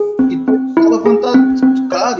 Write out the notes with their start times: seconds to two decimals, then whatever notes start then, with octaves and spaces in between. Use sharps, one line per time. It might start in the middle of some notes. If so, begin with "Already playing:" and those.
Already playing: G#4
0.19 C4
0.48 C4
0.77 E4
1.06 G#4
1.34 C4
1.63 C4
1.92 C#5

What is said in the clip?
e depois aquela vontade de tocar.